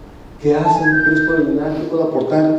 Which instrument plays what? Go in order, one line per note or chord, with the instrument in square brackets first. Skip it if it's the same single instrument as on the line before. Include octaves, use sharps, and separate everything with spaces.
[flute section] A5
G#5
G#6
G6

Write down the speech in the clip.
¿Qué hacen? ¿Qué les puedo ayudar? ¿Qué puedo aportar?